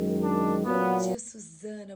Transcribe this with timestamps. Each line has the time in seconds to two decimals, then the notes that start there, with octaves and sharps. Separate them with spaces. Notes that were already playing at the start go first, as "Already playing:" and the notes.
Already playing: F#2 D#3 G#3
0.21 D4
0.65 A#2 F#3 B3